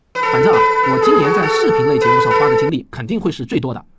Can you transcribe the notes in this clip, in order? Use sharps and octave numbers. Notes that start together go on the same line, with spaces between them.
B4
A4
B4
A4
G#4
F#4
A4
B4
A4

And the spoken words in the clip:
反正啊，我今年在视频类节目上花的精力肯定会是最多的。